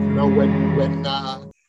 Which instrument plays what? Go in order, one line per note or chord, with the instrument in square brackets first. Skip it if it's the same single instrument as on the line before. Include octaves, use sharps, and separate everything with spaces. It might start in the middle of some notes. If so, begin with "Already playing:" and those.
Already playing: [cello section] F#2 C#3 E3 G#3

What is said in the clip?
You know, when, when, uh,